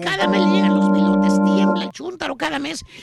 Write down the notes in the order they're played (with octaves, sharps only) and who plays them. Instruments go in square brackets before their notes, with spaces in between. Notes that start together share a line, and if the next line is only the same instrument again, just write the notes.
[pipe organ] F#3 G3 A#3 D4 F4 A#4